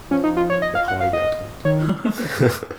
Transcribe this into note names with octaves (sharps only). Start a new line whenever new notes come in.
F3 C#4
D#4
F4
C#5
D#5
F5
F#5
F5
D#5
D#3 C#5